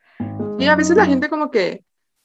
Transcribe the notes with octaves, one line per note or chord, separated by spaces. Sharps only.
G#1
G#3
F#2
D#4
F#2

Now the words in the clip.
Sí, a veces la gente como que